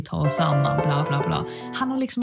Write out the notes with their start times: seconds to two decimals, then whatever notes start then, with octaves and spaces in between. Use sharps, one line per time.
0.24 G2 C5 E5
0.37 D5 F5
0.51 E3 D5 F5
0.65 D5 F5
0.78 G2 A4 C5
0.92 B4
1.05 E3 B4
1.20 A4
1.33 B2
1.61 B3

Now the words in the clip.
tar oss samman, bla bla bla. Han har liksom